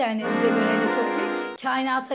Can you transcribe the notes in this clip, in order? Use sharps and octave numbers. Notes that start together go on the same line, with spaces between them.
F3 G#3 A#3 C4 D4 F#4
B3 F4 G#4 A#4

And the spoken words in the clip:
yani bize göre çok büyük. Kainata